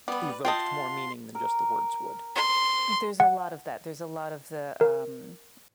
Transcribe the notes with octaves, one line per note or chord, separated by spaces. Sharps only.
G3 B3 B4 D5
F4 D#5 F#5 G5 A5 C6
A#4
C6
F#5
A#4